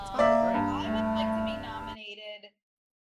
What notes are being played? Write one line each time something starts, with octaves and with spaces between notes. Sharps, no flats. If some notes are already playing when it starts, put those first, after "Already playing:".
A#3 D5 E5
G2
A3